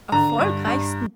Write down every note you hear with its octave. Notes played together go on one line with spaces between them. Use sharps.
D3 A#5
G2
G2